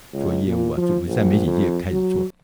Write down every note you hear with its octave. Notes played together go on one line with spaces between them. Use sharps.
C#2
A#2
F3
A#1
F2
F#3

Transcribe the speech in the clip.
做业务啊，做我就在媒体界开始做。